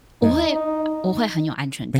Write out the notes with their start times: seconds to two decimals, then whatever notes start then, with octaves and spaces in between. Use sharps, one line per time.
0.22 D#4
0.52 D#4